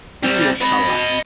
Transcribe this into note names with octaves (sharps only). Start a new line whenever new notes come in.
G3 C4
D#5 B5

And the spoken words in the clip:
e Oxalá.